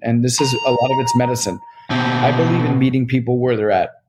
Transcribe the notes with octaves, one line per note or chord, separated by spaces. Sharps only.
A#5
B2 C4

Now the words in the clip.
And this is a lot of it's medicine. I believe in meeting people where they're at,